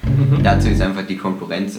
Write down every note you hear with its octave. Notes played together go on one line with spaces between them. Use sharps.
A2 C#3
F#1 F#2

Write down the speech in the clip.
Mhm. Dazu ist einfach die Konkurrenz.